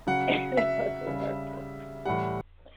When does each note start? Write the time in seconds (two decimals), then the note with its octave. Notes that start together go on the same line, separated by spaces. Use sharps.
0.07 C#3 F#3 F#5
0.57 E5
1.07 C#3 G3
2.05 A2 E3 G3 F#5